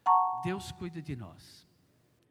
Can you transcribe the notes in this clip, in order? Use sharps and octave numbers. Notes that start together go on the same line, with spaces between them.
F#5 A5 A#5 C#6